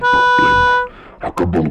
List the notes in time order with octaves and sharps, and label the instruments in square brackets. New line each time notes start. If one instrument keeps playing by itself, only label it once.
[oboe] B4